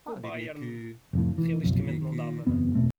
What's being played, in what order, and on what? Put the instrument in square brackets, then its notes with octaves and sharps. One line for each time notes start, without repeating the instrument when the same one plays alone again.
[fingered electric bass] F1 F2 A2
E3
F#1 B1 F2
D#3
F#1 E2 B3 C4
E1 B2 A3 C4